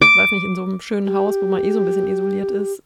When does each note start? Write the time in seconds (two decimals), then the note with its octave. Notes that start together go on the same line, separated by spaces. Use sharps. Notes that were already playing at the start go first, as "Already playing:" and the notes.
0.01 D6
1.06 G4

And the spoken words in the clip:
weiß nicht, in so einem schönen Haus, wo man eh so ein bisschen isoliert ist